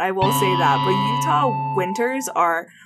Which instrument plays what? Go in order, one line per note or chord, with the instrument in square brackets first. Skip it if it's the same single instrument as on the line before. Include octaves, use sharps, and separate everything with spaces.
[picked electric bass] C#3 C4 [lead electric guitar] A5 B5